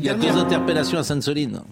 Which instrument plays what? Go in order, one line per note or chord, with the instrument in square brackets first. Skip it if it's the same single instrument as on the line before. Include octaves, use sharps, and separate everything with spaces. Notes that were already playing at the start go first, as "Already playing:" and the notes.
[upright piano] F#2 F3 C4 D#4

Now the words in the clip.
Il y a dernières, deux interpellations à Sainte-Soline.